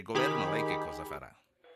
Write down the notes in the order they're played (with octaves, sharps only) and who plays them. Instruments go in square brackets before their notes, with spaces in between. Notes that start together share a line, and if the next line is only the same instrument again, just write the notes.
[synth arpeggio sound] D#3 G4 G#4 B5